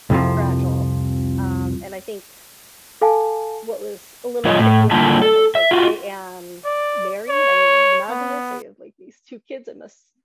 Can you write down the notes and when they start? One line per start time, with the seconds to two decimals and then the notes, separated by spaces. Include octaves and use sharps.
0.10 C2 F2 C3 F3
3.02 A4 F5 G#5 A5
4.45 F3 G3 F4 C#5 D#5
4.58 A2
4.91 D3 G3 A#3 E4 F4 A5
5.22 A4
5.55 E5
5.71 F4 F#4
6.65 D5
7.29 C#5
8.10 B3